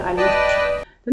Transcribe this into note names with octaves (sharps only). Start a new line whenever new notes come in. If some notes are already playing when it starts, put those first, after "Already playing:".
B4 D5 D#5 G5 A5